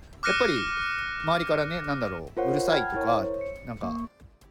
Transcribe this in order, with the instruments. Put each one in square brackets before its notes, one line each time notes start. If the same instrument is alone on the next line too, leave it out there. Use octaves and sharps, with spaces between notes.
[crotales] D6 F6 F#6 A#6 C#7 D#7
[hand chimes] F4 A#4 C5 C#5 F#5
F#5 G5 A5 B5 F6 G#6
E4 A#4 C#5
C5 C#5
C#7
A#3 C#6